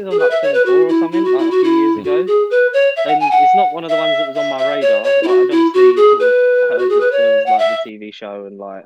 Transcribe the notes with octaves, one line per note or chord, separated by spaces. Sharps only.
G#4
B4
E5
C#5
B4
F#4
E4
E4
F#4
E4
F#4
E4
F#4
G#4
B4
C#5
E5
F#5
G#5
F#5
E5
E5
E5
C#5
C#5
E4
F#4
E4
F#4
G#4
B4
F#4
G#4
B4
C#5
F#5
E5